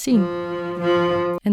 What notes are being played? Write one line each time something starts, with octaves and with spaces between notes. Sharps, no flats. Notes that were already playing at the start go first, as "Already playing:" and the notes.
F3
F3